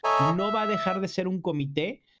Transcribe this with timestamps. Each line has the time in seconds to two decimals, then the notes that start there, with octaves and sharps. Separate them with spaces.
0.04 A4 C#5 D#5 E5 G#5 A#5
0.39 E5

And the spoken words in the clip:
no va a dejar de ser un comité,